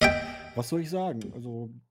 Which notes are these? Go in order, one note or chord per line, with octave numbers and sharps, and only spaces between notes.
D#5 E5 G5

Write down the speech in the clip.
was soll ich sagen? Also,